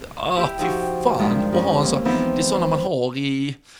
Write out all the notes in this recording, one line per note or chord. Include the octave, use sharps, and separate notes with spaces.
E4 G4
F3 D#4 E4 F#4 G4
G2 D#3 F3 G#3 D4
F2 C#4
D#2
E3 F3 B3 C4 D#4 E4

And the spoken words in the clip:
ah, fy fan att ha en sån. Det är sådana man har i,